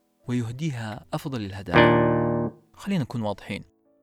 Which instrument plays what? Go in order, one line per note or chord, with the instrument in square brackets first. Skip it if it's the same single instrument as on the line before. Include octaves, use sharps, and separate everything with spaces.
[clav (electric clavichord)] D#2 A#2 D4